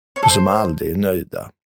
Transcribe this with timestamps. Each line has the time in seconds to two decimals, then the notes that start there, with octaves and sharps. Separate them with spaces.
0.16 C#5
0.23 A4
0.29 C5